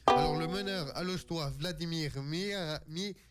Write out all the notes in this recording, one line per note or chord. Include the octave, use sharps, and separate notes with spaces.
B3 G4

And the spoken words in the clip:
Alors le meneur alostois Vladimir Mira- Mi-